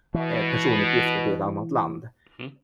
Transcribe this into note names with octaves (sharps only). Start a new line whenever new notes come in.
B2 E3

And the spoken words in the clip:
eh, personuppgifter till ett annat land. Mm.